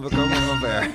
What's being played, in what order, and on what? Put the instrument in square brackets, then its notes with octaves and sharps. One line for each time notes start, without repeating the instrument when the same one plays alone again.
[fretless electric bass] C2 C3 C#4 [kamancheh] A#5 F6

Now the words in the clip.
We komen van ver.